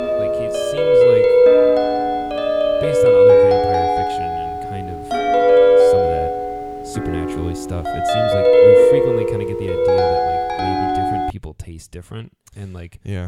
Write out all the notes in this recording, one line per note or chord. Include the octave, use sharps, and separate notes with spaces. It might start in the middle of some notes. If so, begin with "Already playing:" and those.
Already playing: B3 F4 G#4 D#5
D5
B4
A#4
B4
A#3 D4 G#4 D#5
F#5
D5
D#5
D5
B4
B4
D4 G#4 G#5
F#5
G#5
F#5
B3 D4 G#4 F5
B4
D5
B4
F#5
B3 D4 F#4
F5
D#5
B4
B4
A#4
B3 F4 G#4
B4
G#5
F#5
G#5
D4 F#4 F#5
F#5